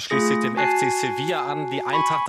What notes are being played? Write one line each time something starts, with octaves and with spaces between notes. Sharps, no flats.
A3 F4 G#4 A#6
F#4 G#5 A5 F#6 C7
G#5 B5 C#6